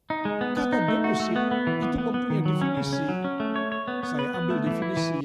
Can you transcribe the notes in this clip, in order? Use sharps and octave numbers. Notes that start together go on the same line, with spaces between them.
D#4
G#3
B3
B3
D#4
A3
F#4
A3
B3
B3
E3
B3
B3
B3
D#3
F#3
C#4
C#3
C#4
F#3
C#4
A3
C#5
C#5
B3
B3
B4
B3
A3
E3
E4
E3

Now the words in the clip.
kata deposit itu mempunyai definisi saya ambil definisi